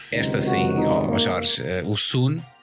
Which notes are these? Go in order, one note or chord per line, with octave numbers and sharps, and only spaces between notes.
C#2 C3 D#3 F#3 D#4
F#4
D#4
A#3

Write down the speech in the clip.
Esta sim, oh Jorge, uh, o Sun uh,